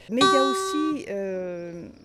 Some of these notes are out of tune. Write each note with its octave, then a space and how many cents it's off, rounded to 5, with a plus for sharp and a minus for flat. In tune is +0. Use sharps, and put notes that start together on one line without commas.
G4 -35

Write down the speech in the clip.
Mais il y a aussi euh,